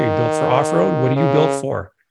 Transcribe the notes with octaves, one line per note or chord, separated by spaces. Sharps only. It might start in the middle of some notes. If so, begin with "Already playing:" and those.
Already playing: D#3
C#3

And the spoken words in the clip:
Are you built for off road? What are you built for?